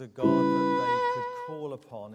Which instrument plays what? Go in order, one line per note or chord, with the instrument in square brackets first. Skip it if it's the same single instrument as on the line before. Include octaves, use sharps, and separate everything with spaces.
[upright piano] C#3 G3 C#4 E4 G4 [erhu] B4